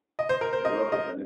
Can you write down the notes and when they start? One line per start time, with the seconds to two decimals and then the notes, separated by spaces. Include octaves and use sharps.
0.19 D#5
0.29 C5
0.41 A#4
0.53 C5
0.65 D#5
0.92 D#5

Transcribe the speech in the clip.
Jadi kalau biasanya